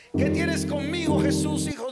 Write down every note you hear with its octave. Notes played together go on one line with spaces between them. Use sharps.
F2 D#3 G3
F2 D#3 G3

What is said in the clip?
¿qué tienes conmigo Jesús, Hijo